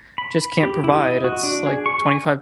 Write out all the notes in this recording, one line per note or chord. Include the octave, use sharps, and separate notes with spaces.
B5
G4
E4
D#5
F#4
D4
G#4
C#6
G#5